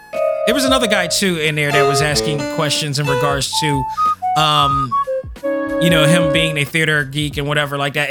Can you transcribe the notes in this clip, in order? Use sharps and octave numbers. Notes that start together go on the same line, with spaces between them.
C#5 D#5 E5 D#6
G#4 D#5 F5 A5
A2
D4
B4 A5
A5
D#6
F#5
D#6
C#6
C5
C#4 D#4 C#5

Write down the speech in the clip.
There was another guy too in there that was asking questions in regards to, um, you know, him being a theater geek and whatever like that.